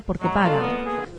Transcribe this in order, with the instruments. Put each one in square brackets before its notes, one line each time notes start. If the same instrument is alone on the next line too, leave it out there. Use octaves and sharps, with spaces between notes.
[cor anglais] F#3 [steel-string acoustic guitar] G#3 A#5
[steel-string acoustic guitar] G#3 A4 D5 [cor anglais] F4
[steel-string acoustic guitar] A#3 B4 [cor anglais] B3
[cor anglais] G#4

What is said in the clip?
porque pagan.